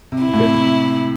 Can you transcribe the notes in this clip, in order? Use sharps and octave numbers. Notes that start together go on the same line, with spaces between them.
C3
E4
A2
C3
C3